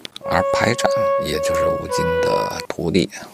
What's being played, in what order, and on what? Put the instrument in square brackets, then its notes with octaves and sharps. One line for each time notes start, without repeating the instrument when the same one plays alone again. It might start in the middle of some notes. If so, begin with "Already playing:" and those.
[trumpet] C#5
C#5
C#5
B4